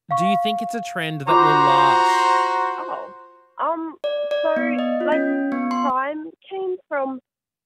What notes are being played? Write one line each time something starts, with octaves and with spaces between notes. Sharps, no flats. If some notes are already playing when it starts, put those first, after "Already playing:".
F5 C#6
F4 F#4 C5 A#5 D6
D5
D5
B3
D#5
F4
C#4
B3
C6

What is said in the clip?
Do you think it's a trend that will last? Oh, um, so like Prime came from